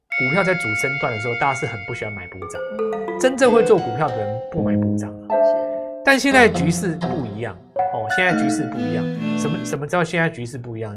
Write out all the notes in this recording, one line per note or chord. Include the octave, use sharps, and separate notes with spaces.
F5 C#7
G#4
C5
A4
F5
F4
F2 D3 B3 F#4 B4 C5
A#3 F#5
C4
G#2
D4 C5 E5 A5
G3 G#3 G#4 C5 E5
B2 F3
B1 C3 F#3 G#5 A#5 C6
C#5 F#5
F5 F#6 A6
A3 D#4 F5
E3 B3
B2 A3 D4